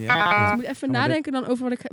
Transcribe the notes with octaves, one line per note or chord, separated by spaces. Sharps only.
B3
E3
G#3
F3
G#3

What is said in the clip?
ja? Wacht, Ja. ik moet even nadenken dan over wat ik...